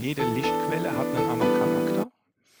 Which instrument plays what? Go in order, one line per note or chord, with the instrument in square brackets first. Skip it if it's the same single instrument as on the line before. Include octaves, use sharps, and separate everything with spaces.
[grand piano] E3 A4
B3 D4 A4
E3
B3 D4
E3 A4
G3 B3 D4 B4
E3
G3